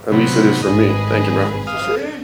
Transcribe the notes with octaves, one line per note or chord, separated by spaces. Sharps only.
C3 F#3 B3
G#1 G#4 B4 D#5
F5 D#6